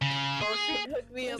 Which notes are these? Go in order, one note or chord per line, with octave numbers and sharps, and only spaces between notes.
C#3
G#4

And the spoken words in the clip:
Oh shit. Hook me up.